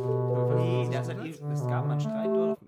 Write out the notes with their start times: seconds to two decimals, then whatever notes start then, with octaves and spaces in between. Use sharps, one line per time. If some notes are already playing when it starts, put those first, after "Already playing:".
Already playing: B2 G4
0.08 A4
0.30 B4
0.51 A4
1.38 D3
1.60 B2
1.82 D3
2.04 A3
2.25 G4